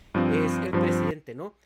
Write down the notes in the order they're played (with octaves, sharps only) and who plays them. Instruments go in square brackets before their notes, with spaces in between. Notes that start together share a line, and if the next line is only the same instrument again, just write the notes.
[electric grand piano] G2 F3 C4
G2 F3 C4